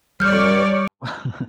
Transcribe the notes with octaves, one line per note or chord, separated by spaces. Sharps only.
G3 C#5 D5 F6 G6